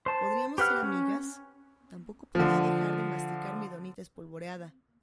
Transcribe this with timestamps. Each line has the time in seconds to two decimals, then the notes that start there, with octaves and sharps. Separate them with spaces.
0.06 C5 A5
0.58 G4 B4 F#5 F6
0.83 C#4
2.35 D3 F3